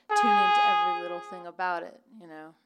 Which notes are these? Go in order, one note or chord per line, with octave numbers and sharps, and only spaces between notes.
G#4